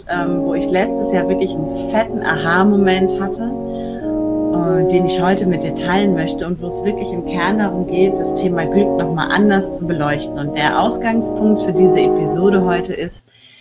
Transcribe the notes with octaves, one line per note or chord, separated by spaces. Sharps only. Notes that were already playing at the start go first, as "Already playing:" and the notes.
D#3 G#3 C#4
F#3 A#3 C#4
A#2 F#3 C#4
A#2 G#3 C#4 F#4
C#3 G#3 F#4
C#3 F#3 A#3 F#4
A#2 G#3 D#4
F#3 C#4 F#4
C#3 F#3 A#3 D#4
D#3 A#3 C#4
A#2 A#3 F#4
D#3 A#3 C#4
D#3 G#3 C#4 F#4
C#3 A#3 C#4 F#4
D#3 F#3 C#4
A#2 F#3 D#4
F#3 A#3 D#4 F#4
A#2 G#3 D#4 F#4
D#3 G#3 F#4
F#3 A#3 C#4 F#4